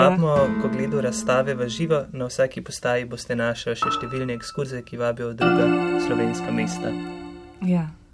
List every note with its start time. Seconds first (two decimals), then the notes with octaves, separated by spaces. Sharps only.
0.36 G#3 A3 E4
3.82 E6
5.41 F3 D4 F4 F#5 E7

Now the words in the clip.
Vabimo, ko gledajo razstave v živo, na vsaki postaji boste našli še številne ekskurze, ki vabijo v druga slovenska mesta. Ja.